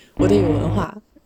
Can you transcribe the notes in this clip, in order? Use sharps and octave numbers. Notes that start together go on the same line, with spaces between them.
A1 G#2 D4